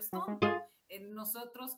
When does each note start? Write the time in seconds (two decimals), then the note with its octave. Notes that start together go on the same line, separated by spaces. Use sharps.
0.13 F#3
0.28 G#3
0.42 G#3 F4 G#4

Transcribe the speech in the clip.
es tonto. Eh, nosotros